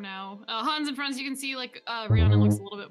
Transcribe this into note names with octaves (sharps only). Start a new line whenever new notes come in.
A2
E2
G#2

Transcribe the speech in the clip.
now. Uh, Hans and Franz, you can see like uh, Rhiannon looks a little bit